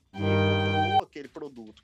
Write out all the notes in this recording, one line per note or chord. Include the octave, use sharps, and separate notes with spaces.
G2 D#3 G5